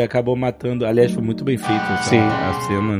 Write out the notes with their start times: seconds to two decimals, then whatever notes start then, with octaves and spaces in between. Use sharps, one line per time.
1.00 F#3 A3 D#4
1.63 B1 G#3 B3 G4 D5 F#5
2.30 C#3 C6